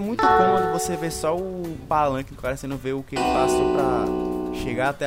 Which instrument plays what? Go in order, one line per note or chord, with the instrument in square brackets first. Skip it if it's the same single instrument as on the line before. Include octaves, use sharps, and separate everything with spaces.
[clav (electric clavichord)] F#4 A4
[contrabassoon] B1 [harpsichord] C3 F#4 B4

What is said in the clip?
muito Exatamente. cômodo você ver só o palanque do cara, você não vê o que ele passou pra chegar até